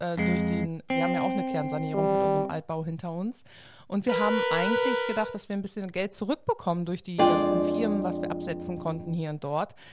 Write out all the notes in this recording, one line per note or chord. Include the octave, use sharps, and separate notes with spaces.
F2 G#3
C4
G3
A#4 B4
F2 G#3 D4 F4 D5 G5